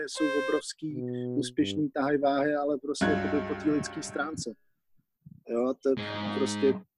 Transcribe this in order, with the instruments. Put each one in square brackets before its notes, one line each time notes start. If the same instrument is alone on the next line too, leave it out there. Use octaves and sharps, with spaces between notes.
[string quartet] C5
[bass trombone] B2
G2
[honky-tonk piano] C#2 G2 F#3 F4 F#6 G#6
[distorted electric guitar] G#2 G#3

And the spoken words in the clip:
jsou obrovský, úspěšný, tahaj váhy, ale prostě jakoby po té lidské stránce. Jo, to prostě